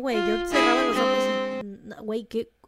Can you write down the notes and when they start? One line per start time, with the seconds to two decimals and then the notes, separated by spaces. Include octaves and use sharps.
0.12 F4
0.52 D4 E4 G#4
0.93 G#3 C4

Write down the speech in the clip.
güey, yo cerraba los ojos y... mm, Güey, ¿qué?